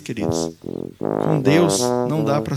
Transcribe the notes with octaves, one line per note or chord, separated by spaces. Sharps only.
E2
F1
G#1
G2
B2
A2